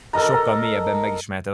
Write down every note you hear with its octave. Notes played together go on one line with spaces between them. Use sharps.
A4 A#4 D#5 A#5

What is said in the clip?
és sokkal mélyebben megismerted